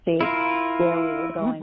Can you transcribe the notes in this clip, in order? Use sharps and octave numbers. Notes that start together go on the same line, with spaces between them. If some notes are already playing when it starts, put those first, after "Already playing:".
E4 F4 A#4